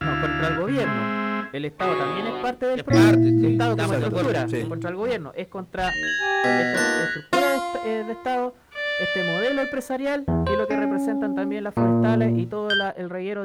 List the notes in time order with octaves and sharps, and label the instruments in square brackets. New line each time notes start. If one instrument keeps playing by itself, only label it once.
[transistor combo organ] D2 E4 F5
C#3
G#3 C4 E5
[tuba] G1 [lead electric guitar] B2 [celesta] F#4 D#6 [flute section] G#4 C#6
[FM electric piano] A#2 E4
[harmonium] D#2 [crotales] A#6 F7
[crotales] G#6 F#7
[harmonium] G4 G#5
[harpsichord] B2 [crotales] B6
[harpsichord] D#2 A5 [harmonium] B3 F4 [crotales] F#6 A#6
[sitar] F4
[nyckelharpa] D5
[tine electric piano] E2
C5
C#4
A#2
G6